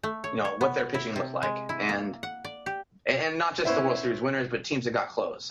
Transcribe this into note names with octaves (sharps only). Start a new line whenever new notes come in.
A3
C#5
C#5
B3
E4
C3
G#3
E4
A#3
F#5
D5
G4
B3 C#4 E4 C5 E5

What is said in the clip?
you know what their pitching looked like, and and not just the World Series winners, but teams that got close.